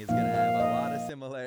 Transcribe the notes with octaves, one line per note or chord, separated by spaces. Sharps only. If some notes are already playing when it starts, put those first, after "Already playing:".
A#2 F3 A#3 D#4 F5
F5
D#5